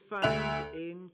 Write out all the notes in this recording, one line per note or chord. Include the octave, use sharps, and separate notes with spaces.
D2 E5 F#6 F7